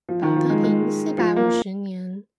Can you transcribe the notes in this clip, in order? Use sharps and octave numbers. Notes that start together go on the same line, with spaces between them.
F3
D#3
F3
G#3
G#3
F3
A#3